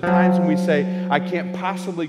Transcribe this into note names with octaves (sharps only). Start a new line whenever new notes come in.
F3 F#3